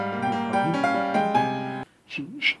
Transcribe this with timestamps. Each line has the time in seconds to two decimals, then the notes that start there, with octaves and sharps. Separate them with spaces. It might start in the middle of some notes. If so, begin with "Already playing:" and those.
Already playing: G#2 G3 F5
0.12 A#3
0.22 G5
0.32 A#3
0.53 G3 G5
0.74 C#4
0.84 F5
0.94 G3
1.14 G#3 G5
1.34 C3 G#5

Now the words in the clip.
מאוחרים וראשונים, שיש